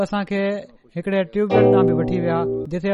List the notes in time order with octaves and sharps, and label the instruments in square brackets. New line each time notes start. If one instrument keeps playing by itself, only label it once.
[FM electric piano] A#1 B3 D#4 G4 C#5